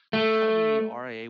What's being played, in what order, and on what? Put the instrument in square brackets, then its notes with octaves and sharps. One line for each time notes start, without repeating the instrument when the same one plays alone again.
[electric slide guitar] A3